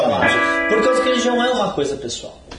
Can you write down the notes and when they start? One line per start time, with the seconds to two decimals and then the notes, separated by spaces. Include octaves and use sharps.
0.22 C#4 E4 B4 D5 E5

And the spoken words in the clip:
falado. Por causa que a religião é uma coisa pessoal.